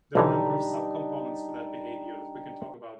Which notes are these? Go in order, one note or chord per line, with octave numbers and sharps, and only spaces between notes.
B1 D3 E3 G3 D4 D#4